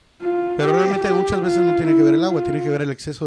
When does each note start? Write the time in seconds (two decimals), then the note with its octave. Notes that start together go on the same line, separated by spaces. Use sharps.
0.22 F4
0.63 G4
1.05 G4
1.45 F4
1.87 E4
2.29 F4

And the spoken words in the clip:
Pero realmente muchas veces no tiene que ver el agua, tiene que ver el exceso